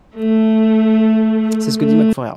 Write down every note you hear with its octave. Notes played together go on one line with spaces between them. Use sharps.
A3
A3